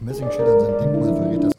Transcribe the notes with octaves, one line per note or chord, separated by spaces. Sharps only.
G#4
D5
A#4
G#3
D5
D3
E4
F3
E4
D4